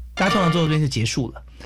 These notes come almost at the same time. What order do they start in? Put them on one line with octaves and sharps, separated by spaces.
F4 F#4 D4 A#3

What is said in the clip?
大家通常做到这边就结束了，